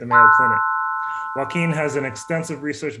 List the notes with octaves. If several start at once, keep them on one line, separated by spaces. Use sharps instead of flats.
A5 C6 E6 F#6